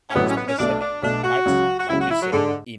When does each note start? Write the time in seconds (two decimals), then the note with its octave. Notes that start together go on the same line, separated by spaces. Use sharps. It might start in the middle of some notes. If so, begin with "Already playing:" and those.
0.10 C#4
0.15 A1 A2 F#3 B3
0.29 C#4
0.37 B3
0.48 C#4
0.58 B1 B2 A3 D4
0.81 D4
1.02 B1 B2 A3 D4
1.24 F#4
1.46 C#2 C#3 F#3
1.78 F#4
1.89 C#2 C#3 F#3 E4
2.00 F#4
2.11 E4
2.22 F#3
2.32 G#2 D3 G#3 D4 A4